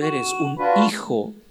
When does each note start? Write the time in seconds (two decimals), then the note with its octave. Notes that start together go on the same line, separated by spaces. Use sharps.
0.02 F#4
0.58 D4 F4 F#4 B4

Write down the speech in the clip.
eres un hijo